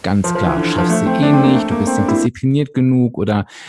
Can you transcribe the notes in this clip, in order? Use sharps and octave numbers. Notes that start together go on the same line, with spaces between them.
F3
F3
E3
D3
F3
A3
C4
D4
C4
A#3
A3
A#3
C4
D4
E4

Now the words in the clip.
Ganz klar, schaffst du eh nicht, du bist nicht diszipliniert genug oder